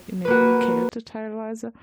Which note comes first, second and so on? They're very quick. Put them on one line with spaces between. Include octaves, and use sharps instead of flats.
B4 A#3 F#4